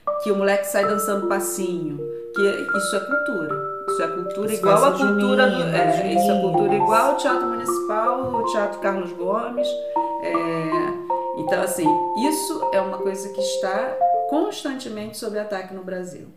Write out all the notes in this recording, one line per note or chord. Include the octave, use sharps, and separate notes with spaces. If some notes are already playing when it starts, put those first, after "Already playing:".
D5 D6
D5
A4 E6
F4
F4
A#4
F4 F6
F6
D5 E6
D5 F6
G4 E6
G4 E6
D5
G4 E6
G4 F6
D5 G5
G4 F5
C5 F5
F4 G5
G5
A5
C5 A#5
F4 E6
F4 D6
C5
A#5
F4 C6
F4
A#4
D5
E4 A#5
E4 D6
F4 C6
C5 A#5
C5 G5
F4 A5
G4 A#5
C5 A#5
G4
C5
C5
F5
A4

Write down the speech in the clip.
que o moleque sai dançando passinho, que isso é cultura. Isso é cultura As igual a festas cultura do, juninas, é, isso é cultura igual ao Teatro Municipal, o Teatro Carlos Gomes. é, então, assim, isso é uma coisa que está constantemente sob ataque no Brasil.